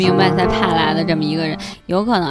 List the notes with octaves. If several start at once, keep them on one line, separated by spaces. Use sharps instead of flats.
A#2 A#3
A3
G3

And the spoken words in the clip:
明白才派来的这么一个人，有可能。